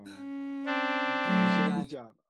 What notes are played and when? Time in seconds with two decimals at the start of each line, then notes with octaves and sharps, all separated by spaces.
0.14 C#4
0.66 C4 D4
1.25 F#3 A3